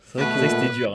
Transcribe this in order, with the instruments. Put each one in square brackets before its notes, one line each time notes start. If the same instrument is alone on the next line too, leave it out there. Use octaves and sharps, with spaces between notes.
[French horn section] B2 A3 [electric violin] B4